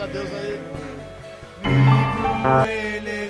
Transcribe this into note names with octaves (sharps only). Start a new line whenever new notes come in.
F#2 C3 G3 C7 F#7
A5 D6
G#2
G3 G5
C3